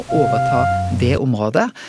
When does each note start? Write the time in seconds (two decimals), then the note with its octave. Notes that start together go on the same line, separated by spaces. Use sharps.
0.09 C3 F5
0.51 F#2